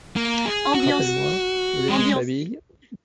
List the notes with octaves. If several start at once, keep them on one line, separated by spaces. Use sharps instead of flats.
A#3
G#4
F#4
G#3